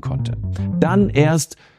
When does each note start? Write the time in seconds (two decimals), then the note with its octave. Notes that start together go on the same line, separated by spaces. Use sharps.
0.05 C3
0.19 A#2
0.31 G#1
0.43 F#2
0.59 G2
0.73 F3
0.88 B2
1.01 G#1
1.15 C3